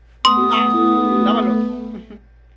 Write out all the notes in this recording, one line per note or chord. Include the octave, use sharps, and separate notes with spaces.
A3 B3 C6 D#6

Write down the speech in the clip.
Este... Ah, dávalos.